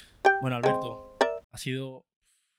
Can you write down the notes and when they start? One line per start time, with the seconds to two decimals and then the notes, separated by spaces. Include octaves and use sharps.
0.25 G4 G5
0.63 G#3 C4
1.21 A#4 D5 E5